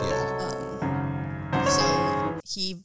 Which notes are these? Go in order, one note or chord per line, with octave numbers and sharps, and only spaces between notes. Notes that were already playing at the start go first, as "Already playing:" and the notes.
Already playing: C2 C3 F#3 A4 C5 C#5 D#5
C2 C3 F#3 A4 C#5
G#1 F#2 C#3
G#1 F#2 C#3 C5
C#5
G#4 C5
E3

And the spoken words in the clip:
yeah. Um, so he